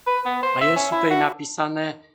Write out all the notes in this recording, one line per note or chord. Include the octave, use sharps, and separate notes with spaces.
B4
B3
C5
E5
C#4
E4
F#4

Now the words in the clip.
A jest tutaj napisane,